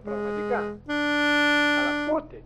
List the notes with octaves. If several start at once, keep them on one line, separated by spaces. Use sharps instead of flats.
G#3
D4